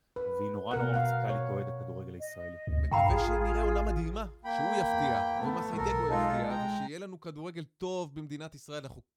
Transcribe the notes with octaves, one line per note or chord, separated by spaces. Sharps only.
B4
B2 A#4 F#5
F5 F#5
C#5
D#5
D2
G2 F5 G5 A#5 B5
A1 F4 G#4
A#3 G5 B5
E2
A3 B3
B1 A4 A#4
G#3 D#4 F4 A4
G5 A#5